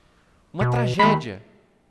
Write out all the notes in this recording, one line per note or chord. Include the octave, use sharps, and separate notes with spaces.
B2
D#2 G#3 B5